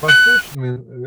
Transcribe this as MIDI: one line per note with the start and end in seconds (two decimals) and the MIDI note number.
0.08 0.38 90